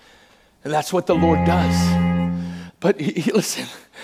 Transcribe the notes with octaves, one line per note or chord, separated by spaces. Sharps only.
F2 F3 G#4